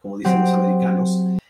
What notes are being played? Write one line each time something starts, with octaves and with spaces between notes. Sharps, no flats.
F#3 C4 G4